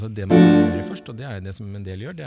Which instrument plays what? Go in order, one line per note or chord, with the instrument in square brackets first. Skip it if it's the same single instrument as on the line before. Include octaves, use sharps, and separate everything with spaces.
[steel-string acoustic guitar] F3 A3 D4 F#4